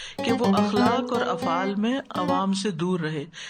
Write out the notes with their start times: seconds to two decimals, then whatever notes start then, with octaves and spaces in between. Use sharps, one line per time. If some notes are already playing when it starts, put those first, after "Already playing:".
0.18 C#4
0.29 C4
0.44 G3
0.57 G#3
0.76 B3
0.86 A#3
1.14 B3
1.42 C4
2.15 D4
2.28 C#4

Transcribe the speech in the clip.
کہ وہ اخلاق اور افعال میں عوام سے دور رہے۔